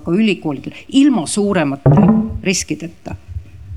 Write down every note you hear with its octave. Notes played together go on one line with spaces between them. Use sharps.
C#3
D3
G#3
F3
A3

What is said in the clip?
ka ülikoolidel ilma suuremate riskideta.